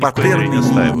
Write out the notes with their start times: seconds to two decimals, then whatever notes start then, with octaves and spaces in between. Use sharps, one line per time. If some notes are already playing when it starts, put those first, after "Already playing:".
0.16 C3
0.21 C#3 E3
0.63 G3 A#3 D4